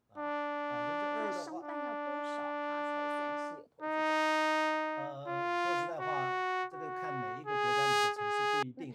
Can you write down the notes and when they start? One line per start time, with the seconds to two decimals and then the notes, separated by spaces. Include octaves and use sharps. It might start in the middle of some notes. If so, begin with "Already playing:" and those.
0.18 D4
1.63 D4
3.82 D#4
5.28 F4
6.00 F#4
6.73 F#4
7.46 G#4
8.19 G#4